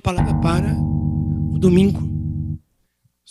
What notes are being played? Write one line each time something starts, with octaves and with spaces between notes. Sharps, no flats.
G1 D#2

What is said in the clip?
palavra para o domingo. O